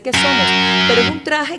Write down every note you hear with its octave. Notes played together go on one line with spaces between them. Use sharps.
F#2 A#4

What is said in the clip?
que somos, pero es un traje